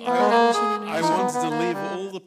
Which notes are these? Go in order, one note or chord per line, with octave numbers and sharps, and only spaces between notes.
B3
G#3
A#3
G#4
D#4
B3
B3
A#3
G3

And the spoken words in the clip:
E mare I, rușine, nu e I, I așa? wanted to leave all the